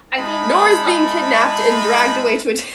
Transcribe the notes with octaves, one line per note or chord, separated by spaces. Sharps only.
G#3 D#4 E4 A5 B5